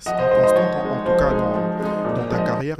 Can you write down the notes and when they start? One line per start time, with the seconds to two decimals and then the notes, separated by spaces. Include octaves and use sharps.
0.06 F3 D#5 F#5
0.19 C5 D#5
0.31 G#3 D#4 C5 D#5
0.44 C5 D#5
0.56 F3 C#5
0.80 G#3 D#4
1.06 F3 C5
1.30 G#3 D#4
1.55 F3
1.80 G#3 D#4
2.05 A#2
2.29 F3 G#3 D#4
2.38 D#5